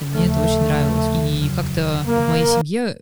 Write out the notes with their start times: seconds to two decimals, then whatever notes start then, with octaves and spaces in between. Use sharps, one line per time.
0.13 D#2 C#3 F3 A3
0.77 D#2 C#3 F3
1.42 F2 C#3 F#3
2.06 F2 C#3 F#3 A#3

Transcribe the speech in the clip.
и мне это очень нравилось. И как-то в моей семье